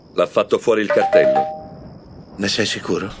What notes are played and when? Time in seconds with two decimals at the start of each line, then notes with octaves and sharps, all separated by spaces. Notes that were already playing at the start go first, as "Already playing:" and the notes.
0.90 D5
1.01 G5
1.13 D#5
1.24 D#5
1.36 G5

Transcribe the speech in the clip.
L'ha fatto fuori il cartello. Ne sei sicuro?